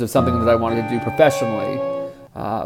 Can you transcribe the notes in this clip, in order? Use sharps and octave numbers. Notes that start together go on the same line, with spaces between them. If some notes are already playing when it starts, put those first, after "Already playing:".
F2 A2 F3 D#6
C#3 C4 D4 G5
C#5
E2 F3 C#4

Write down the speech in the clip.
of something that I wanted to do professionally, uh,